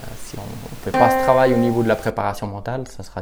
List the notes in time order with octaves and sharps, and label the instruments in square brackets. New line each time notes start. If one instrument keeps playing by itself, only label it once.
[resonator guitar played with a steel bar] C4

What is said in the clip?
si on ne fait pas ce travail au niveau de la préparation mentale ça sera